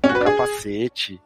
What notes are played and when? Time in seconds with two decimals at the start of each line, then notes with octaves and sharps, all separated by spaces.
0.04 C#4
0.09 F#4
0.15 B4
0.21 D4
0.26 G#4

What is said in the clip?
Com capacete.